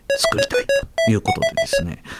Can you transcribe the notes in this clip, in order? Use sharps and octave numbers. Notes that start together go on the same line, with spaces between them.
C#5
E5
C#5
B4
C#5
E5
F#5
E5
E5
C#5